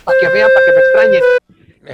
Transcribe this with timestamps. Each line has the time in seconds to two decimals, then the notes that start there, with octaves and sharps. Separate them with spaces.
0.08 C5
1.20 B4